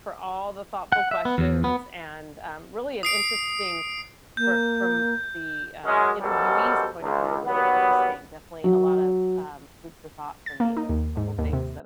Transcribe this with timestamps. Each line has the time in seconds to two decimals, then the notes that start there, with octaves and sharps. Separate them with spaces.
0.92 F#5
1.11 E5
1.25 B3
1.38 E2
1.64 B3
3.03 D#6 C7 D7
4.37 A#3 G6
5.84 F#2 G#3 C#4
6.20 F#2 B2 F3 G3 C#4 A4
7.00 C#2
7.44 D#2 F#3 G3 B3
8.64 F#3
10.46 A6
10.60 A#3
10.77 D#4
10.89 D#2
11.17 G#2
11.38 D#2
11.53 C3